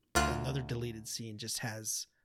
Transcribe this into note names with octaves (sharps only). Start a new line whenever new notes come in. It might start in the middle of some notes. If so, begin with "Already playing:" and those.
D2 F4 F#6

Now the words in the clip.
another deleted scene just has